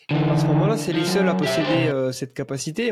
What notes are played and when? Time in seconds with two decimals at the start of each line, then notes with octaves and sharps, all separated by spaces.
0.11 D3 E3
0.94 F3
1.07 F#2
1.43 G4 E5
1.60 D4 C5
1.74 C3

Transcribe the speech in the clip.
À ce moment-là, c'est les seuls à posséder euh, cette capacité.